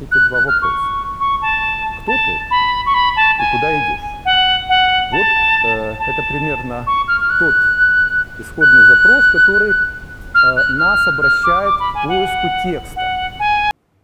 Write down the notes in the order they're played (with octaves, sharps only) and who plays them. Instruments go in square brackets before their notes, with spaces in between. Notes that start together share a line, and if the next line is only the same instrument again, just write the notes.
[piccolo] F#6
F#6
F6
C#6
C#6
A5
A5
B5
C#6
B5
A5
G#5
F#5
F#5
A5
A5
C#6
F6
F6
F#6
F#6
F6
F#6
F6
F6
D6
D6
B5
G#5
F#5
F#5
G#5